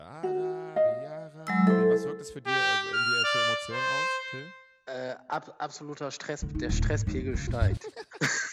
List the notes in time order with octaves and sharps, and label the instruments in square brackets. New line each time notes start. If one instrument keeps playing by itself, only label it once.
[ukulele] F#4
D#5 F5
[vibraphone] F#3 G#3 E6
[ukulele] E4 C5 [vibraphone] A4
[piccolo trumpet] G4
F6
D5
C5
[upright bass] D3
D#4
D#1
G#2
D#2
F#1
C#3
A#2
G2